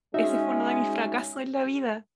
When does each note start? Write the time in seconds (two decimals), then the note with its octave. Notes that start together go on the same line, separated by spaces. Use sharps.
0.14 G#3 C#4 D#4 F#4 E5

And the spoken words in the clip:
ese fue uno de mis fracasos en la vida.